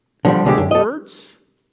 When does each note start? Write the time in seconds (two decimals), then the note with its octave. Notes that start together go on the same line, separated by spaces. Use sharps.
0.25 D3 F3 G3
0.45 C2 D3 G#3 G4
0.58 F#2
0.71 A4 D#5